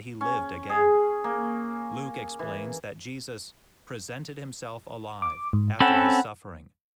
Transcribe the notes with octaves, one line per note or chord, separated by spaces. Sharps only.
C#4
G#4
A#3
E3
D6
G#2
C4 C#4 A4 F#5 B5